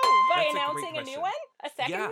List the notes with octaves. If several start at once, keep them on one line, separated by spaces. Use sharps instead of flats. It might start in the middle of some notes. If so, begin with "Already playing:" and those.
C6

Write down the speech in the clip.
know. By that's a announcing a, new one? A second Yeah.